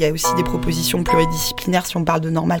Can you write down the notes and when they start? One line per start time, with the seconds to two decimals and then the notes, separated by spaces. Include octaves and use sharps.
0.24 B2 G#4 B4 D#5 G#5 B5
1.07 B4 F#5 B5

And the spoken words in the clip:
y a aussi des propositions pluridisciplinaires si on parle de normal